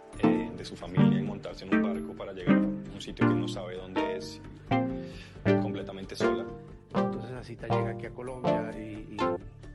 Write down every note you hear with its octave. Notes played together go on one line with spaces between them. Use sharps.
C3 F3 A#3 D#4 A4
D3 G3 A#3
A3 D#4 G4
D3 G3 C4 D#4
A#2 G3 A#3 D4 F4
A3 D#4 A#4
A#2 F3 C4 G4 C5
A2 G3 D4 G4
A2 G3 A#3 F4
A#2 G3 C4 G4
A#2 G3 A#3 F4
D3 F3 A3 D4
F3 C4 F4 A4